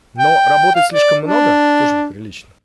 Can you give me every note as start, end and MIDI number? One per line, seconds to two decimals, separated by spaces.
0.18 0.75 79
0.75 0.86 77
0.92 1.17 74
1.22 2.08 62